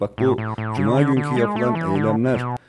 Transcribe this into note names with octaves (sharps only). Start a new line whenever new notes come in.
A2
A2
A2
C#3
D3
D3
G#3
A3
E3
D3
B2